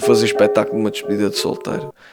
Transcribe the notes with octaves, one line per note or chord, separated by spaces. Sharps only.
C#4 G#4 C#5 E5
C#4 G#4 C#5 E5
C#4 G#4 C#5 E5
C#4 G#4 C#5 E5
F#4 A4 D#5 A5
F#4 A4 D#5 A5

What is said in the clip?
fazer espetáculo de uma despedida de solteiro.